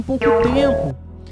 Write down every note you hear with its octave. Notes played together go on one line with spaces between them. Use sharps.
A3 A#4
D#1
C#5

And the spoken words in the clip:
pouco tempo,